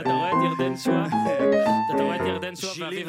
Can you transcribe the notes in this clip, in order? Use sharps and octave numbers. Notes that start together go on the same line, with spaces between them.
C3 A5
E3 C4 C6
C3
E3 C4
A2 G#5
C#5
G#3 C#4 C#5
D#5
A2 A5
G#3 C#4
F#2